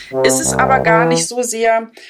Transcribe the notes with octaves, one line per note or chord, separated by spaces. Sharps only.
C3
C2
E3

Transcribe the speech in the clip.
ist es aber gar nicht so sehr,